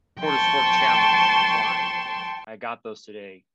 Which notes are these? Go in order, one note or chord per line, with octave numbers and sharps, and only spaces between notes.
G5 A5 C6 C#6